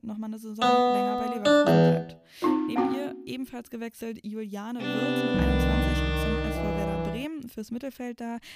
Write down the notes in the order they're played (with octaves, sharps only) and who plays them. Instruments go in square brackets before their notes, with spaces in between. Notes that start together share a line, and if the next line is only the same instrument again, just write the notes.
[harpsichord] B3
D4
E2
[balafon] C4 D#4 F4
A#3 C4 C#4 F#4 G5
[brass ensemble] C3 [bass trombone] B3 [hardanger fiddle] D4
[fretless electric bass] C2 F3 F#3 [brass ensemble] D#3
[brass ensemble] F#2 [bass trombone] E3